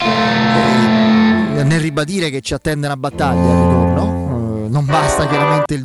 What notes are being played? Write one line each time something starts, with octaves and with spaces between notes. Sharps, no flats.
A3 F4
F2
G#2 C3 F3 D4 F#4
G3 B3 D4